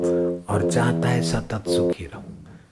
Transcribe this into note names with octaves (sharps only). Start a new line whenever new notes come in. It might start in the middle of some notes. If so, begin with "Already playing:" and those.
Already playing: F2
E2
F2
E2
F2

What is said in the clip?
और चाहता है सतत सुखी रहो।